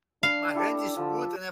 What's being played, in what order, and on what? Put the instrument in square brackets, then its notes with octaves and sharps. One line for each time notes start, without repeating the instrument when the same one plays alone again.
[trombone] D4 [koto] F5 [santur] B5
[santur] E4 G4 A4
[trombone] D3 [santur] F3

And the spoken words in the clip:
uma grande disputa, né?